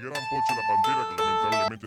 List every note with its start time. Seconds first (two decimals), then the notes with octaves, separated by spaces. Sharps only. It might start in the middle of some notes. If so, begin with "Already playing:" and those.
0.15 A5
0.49 A5
0.84 A4
1.18 A4
1.52 E5